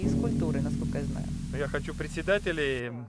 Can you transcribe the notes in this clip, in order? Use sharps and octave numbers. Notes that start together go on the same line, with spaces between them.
D1 D#2 A#2 C#3